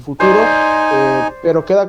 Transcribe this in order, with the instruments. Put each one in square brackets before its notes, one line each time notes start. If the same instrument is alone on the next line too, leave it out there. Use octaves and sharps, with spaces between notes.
[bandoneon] D#4 G#5 [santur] C5 D5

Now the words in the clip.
futuro, eh, pero queda